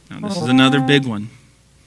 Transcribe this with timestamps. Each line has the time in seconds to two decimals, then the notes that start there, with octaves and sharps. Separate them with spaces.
0.23 G#3
0.29 G3
0.35 F3
0.41 D#3
0.47 C4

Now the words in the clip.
Now, this is another big one.